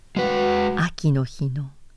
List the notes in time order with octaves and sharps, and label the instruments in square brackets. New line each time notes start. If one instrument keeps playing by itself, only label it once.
[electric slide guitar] G#3 B4 [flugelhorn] F#4